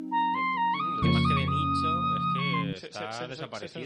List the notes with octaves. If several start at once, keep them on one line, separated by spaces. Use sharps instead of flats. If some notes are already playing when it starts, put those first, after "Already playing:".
Already playing: F#3 C4 D#4
A#5
C6
A#5
C#6
D#6
F2 C#3 F3 A#3 C#4 C#6
D#6
C#6
D#6
C#6
C6